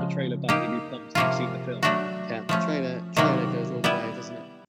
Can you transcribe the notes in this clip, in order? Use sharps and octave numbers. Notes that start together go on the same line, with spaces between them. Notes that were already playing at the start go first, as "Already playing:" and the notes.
Already playing: C#3 F3 G#3
A#3 D#4 G4
C3 F3 A#3 C#4 F4
F#3 A3 D4 F#4
F3 A3 C#4
C3 D#3 F#3 A#3
G3 B3 E4